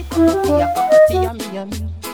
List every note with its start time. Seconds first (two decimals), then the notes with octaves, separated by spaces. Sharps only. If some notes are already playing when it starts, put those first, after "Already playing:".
0.16 E4
0.32 G4
0.47 D4
0.59 F5
0.75 F#5
0.88 D#5
1.12 F#4